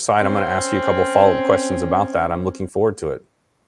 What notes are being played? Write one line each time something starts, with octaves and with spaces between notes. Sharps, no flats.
C4 C#4